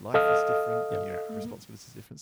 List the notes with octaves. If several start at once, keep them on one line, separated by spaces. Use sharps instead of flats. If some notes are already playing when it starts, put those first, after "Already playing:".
A4 D#5 F5 D#6 F6